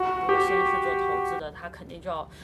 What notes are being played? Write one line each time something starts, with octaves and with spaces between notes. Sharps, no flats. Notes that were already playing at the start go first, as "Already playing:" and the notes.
Already playing: F#4
G4